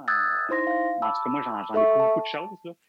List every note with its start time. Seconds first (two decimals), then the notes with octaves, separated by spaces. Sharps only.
0.08 D#6 E6 F#6 G#6 A6
0.49 D#4 E4 C5 C6 A#6
0.67 F5
1.02 A5 B5 D6 E6
1.74 A4 E5 C#6
2.00 A5